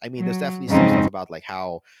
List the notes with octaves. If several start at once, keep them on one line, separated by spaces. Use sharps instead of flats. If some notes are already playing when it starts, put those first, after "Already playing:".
F#3
F2 G#2 C#3 F#3 C4 D#4